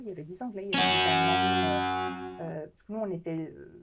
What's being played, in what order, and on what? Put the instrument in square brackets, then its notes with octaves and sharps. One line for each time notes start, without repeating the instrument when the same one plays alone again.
[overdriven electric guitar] C#4 F#4